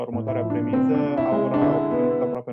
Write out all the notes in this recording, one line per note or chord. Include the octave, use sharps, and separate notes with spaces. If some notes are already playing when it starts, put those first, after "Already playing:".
A2
E4
F3
D4
C3 C4
D4
C3
E4
G#3
D4
D3 E4
B3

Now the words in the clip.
următoarea premiză. Aura a obținut aproape